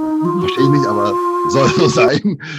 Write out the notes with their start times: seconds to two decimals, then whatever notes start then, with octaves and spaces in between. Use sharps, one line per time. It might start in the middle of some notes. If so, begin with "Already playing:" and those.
Already playing: D#4
0.25 F4
0.41 F#4
0.57 F4
1.69 F#4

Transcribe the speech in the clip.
Mhm. Verstehe ich nicht, aber soll so sein.